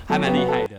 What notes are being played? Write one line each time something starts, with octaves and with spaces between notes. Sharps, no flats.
F#3 A4
B3 G4
F#4
A4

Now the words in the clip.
还蛮厉害的。